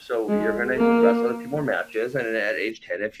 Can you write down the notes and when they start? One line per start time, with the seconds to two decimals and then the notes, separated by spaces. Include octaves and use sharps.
0.29 G#3
0.77 A#3